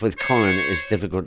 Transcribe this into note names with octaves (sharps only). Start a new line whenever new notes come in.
C5 C#5 C#6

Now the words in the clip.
with Colin. It's difficult